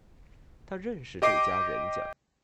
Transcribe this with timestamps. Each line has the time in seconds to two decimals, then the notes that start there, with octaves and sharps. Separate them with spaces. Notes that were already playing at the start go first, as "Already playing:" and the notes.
1.22 G4 D#5 D6 C7